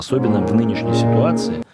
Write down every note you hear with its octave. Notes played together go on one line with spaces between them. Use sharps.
G#2 C#4
A#2
A#4
A#3
A#2 D#4
C#3
G#4
A#3
A#3